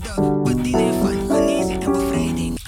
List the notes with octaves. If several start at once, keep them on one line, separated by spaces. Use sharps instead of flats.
D3 G3 D4 F#4
B2
F#3 B3 E4 A4
G3
C#4 E4 A4 D5
F#3
C#4 G4
E2